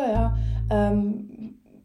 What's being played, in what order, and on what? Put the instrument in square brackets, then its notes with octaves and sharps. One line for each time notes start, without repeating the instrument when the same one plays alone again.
[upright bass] A1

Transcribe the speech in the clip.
Ja. Ähm,